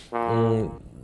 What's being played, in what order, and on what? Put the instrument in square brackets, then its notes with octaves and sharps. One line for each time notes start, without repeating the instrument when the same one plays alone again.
[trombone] A#2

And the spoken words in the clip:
mm,